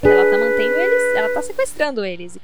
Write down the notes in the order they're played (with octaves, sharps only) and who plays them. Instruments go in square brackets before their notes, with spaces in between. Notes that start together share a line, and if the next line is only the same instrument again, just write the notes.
[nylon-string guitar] D4 G#4 [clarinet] B4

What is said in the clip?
Que ela tá mantendo eles, ela tá sequestrando eles.